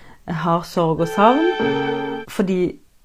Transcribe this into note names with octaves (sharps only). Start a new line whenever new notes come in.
A4 G5
C#3 A#3